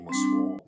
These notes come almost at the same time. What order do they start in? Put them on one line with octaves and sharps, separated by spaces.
C4 G3 D4